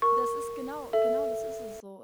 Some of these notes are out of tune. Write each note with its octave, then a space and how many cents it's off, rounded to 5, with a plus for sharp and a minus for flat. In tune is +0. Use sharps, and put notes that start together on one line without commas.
A#4 +0 C#6 +0
A4 +0 E5 +15